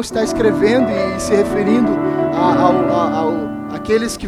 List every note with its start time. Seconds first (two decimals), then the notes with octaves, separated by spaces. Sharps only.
0.10 E2 F#4
0.21 D4
0.28 E4
0.34 B2
0.46 D4
0.56 B2
0.63 F#4
0.79 E2 E5
0.90 C#5
0.97 D5
1.03 E2
1.26 E2
1.33 E5
1.50 D3 F#4
1.67 D4
1.73 D3
1.84 E4
1.96 D3
2.02 F#4
2.18 E2 E4
2.37 D4
2.43 B2
2.49 D4
2.53 C#4
2.66 B2 D4
2.88 A2 D4